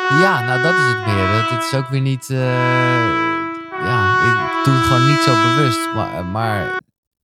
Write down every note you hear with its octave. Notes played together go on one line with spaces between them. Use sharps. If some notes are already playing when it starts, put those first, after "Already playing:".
Already playing: F#4
F#4
E4
E4
F#4
E4
F#4